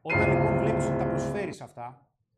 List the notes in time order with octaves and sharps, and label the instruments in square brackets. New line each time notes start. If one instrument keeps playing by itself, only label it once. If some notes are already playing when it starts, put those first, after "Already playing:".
[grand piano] D1 G1 C#2 F4 C7 D#7